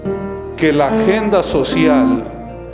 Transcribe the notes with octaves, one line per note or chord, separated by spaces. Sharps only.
G3
A3
C4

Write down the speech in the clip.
que la agenda social